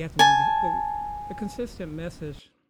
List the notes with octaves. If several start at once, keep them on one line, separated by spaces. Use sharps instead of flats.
G#5 A5